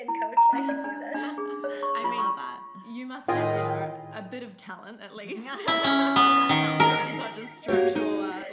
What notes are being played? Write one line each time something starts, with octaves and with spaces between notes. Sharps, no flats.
E4
A#5
C#4
D5
D4
D4
G#4
C#5
C#6
F4
C#6
A2 D#3 F4 G#4 D#5 G5
E4
C#4
B3
D#3
A#4
A#3 F#4 G4 C#5
D#4 G#4